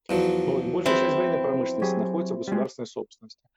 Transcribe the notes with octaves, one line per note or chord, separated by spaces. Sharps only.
E2 F3 F#3
C4 E4 G#4 B4 E5
F#3 G4 G#4
G3 G#3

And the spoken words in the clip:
но и большая часть военной промышленности находится в государственной собственности.